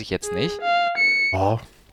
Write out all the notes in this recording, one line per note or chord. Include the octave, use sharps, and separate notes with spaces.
G#4
F5
C#7